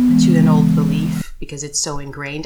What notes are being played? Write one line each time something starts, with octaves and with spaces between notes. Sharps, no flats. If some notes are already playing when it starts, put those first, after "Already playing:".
Already playing: B3
E3 G#3
C#3
E3 G#3